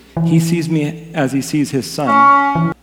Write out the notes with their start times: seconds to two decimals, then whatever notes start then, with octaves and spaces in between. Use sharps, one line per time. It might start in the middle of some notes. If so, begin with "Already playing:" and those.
0.17 E3
2.08 C#4
2.55 E3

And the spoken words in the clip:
he sees me as he sees his son.